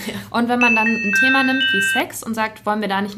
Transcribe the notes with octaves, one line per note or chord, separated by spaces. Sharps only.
E7
A#6
G6
F#7